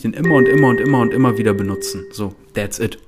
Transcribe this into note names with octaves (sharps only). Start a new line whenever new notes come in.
G4 A#6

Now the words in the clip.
den immer und immer und immer und immer wieder benutzen. So, that's it.